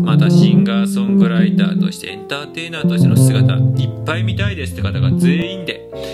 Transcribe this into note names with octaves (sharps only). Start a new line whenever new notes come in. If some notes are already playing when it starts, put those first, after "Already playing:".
Already playing: F3
D3
F3
G3
G3
F3
G3
F3
C3
A2
C3
A2
A2
F2
G2
C3
F3
F3